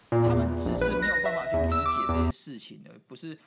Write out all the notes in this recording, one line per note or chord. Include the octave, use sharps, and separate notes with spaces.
A#2
E2
A#1
B4
A#6
E5
E2
E6
D6
E2